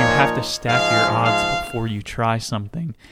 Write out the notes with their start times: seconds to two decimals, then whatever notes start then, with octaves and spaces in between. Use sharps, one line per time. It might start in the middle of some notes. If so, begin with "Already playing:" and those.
Already playing: A#2 F3 A#3 D#4 C#5
0.68 G#2 F3 G#3 F5
1.23 F5